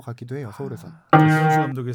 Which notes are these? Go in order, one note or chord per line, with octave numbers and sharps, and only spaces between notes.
D#3